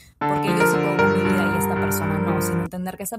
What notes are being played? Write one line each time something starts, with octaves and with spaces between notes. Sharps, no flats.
D3 A4
F3
A#4
D3
G2 A#4
G2
G2
G2
G2
F3